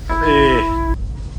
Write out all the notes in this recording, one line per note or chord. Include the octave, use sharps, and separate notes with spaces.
E4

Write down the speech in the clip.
eh,